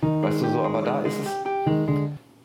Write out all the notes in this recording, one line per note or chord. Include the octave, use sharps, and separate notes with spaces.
D#3 D#4
G#3
G4
G#3
G#3
G#3
G4
G4
D#3 G#3
D3 G#3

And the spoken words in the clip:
weißt du so, aber da ist es,